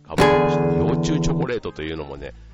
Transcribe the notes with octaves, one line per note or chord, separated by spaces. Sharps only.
E2 D3 G#4